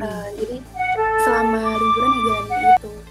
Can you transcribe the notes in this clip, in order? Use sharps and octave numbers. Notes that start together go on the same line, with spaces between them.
F#5
A4
D6
F#5